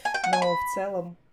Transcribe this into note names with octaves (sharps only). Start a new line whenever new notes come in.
G#5
G5
F#5
G#5
B5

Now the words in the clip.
но в целом